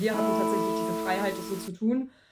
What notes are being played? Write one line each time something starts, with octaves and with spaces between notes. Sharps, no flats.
A3 E4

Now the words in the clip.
Wir hatten tatsächlich diese Freiheit, das so zu tun.